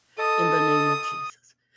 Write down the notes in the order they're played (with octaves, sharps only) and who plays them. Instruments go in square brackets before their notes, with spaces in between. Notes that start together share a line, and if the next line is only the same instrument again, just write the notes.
[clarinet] A4 [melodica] D#5 A5 [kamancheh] D#6